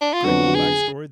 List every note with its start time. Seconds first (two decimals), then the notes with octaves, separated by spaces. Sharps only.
0.01 D4
0.13 F4
0.24 F2 D3 F#3 B3 D4 F#4
0.55 G#4